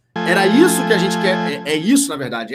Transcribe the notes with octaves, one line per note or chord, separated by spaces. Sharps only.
F3 A3 G#5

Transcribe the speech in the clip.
Era isso que a gente quer. É, é, isso, na verdade.